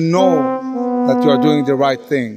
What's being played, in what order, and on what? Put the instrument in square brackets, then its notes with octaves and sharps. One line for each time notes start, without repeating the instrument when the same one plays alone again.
[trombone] C4
B3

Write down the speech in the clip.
know that you are doing the right thing.